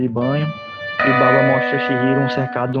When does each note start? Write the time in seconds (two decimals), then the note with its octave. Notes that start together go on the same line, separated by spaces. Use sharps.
0.21 D5
1.00 B3 D#5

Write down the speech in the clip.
de banho, Yubaba mostra a Shihiro um cercado